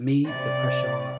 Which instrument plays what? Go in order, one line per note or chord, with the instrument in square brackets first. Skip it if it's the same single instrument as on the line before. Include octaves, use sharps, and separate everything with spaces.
[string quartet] C3 D5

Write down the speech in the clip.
me, the pressure